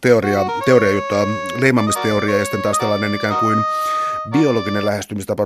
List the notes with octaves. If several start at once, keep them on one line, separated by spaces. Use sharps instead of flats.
F#4
F#4
A#4
C#5
D5
D#5
F#4 A#4 D5
C#5
D#5
F#4 A#4 D5
F#4 A#4 D#5
F#4 A#4 D5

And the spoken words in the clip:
teoriaa, teoriajuttua, leimamisteoria ja sitten taas tällainen ikään kuin biologinen lähestymistapa.